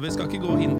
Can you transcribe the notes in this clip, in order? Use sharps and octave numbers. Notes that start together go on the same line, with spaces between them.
G1
G2 D3 A3 E4